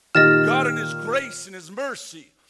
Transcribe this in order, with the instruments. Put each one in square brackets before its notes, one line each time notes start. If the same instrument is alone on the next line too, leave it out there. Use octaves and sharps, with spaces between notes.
[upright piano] A#2 D#3 G4 [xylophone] D#5 A6 E7 [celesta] F6